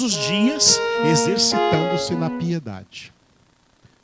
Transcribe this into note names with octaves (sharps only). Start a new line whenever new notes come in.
G#3
A#4
A#3
F4 G#4
C#4
B3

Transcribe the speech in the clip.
os dias, exercitando-se na piedade.